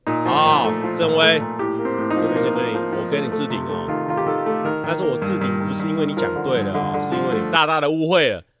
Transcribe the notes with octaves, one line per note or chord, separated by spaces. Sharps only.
A#2 D#4
F3
A#2
A3
F3
A#2
A3
A#2
A2 G4
A#3
C4
A2
D#4
F3
A#3
A#3
F3
F3
A3
A3
C3
A3
D#3 F4
D#3 F4
G4
D#3 A4
A3
D#3 A#4
D#3
A#3
G2
G2
D#3
G2
D#3
F3 A#4
D3
G2
D3
D3
F3
A3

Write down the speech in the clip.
啊，正威这边先跟你我跟你置顶哦，但是我置顶不是因为你讲对了哦，是因为你大大的误会了，